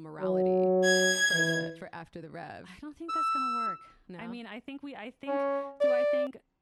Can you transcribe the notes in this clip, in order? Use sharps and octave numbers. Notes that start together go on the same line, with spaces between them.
F#3
G#6
E3
E6
C#4
D5